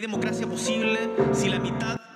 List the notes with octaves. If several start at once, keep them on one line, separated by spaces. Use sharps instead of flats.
A1 A2 F#3 A#3
C5
A4
D2 C3 G3 A#3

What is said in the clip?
democracia posible si la mitad,